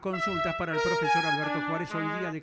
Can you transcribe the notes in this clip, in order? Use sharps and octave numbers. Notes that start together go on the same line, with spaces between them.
E5
A#4
G#5
D4
G#3